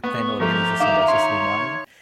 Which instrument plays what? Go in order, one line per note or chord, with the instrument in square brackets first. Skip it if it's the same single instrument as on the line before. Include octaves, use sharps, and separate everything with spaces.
[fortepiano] B3 [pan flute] C#6
[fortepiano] F3 A3 [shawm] G4 [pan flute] A#5
[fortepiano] D#3 [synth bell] E5 F5 D6
[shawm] C#5 [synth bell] C6